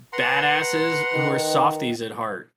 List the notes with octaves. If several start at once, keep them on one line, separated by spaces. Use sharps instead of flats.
B4 F#5 A#5 C6
D#3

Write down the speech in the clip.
badasses who are softies at heart.